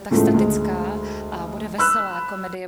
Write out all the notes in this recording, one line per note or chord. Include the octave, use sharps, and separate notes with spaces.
C#2 A2 F3 G#3 A3
D2 G#3
B5 E6 F#6